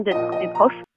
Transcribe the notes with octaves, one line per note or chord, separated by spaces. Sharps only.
A#2 F3 D#5
D#5
A#5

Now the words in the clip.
d'être des profs.